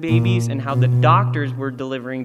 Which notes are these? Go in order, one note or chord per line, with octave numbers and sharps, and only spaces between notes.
A#2
B2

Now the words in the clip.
babies and how the doctors were delivering